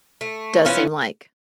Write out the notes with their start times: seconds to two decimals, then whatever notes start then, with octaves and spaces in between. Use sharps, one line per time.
0.21 A3
0.65 E3 C#4 E4 F4